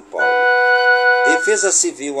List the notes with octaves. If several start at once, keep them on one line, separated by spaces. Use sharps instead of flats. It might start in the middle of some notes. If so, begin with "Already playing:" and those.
B4 F#5 F#6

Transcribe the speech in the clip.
Paulo. Defesa Civil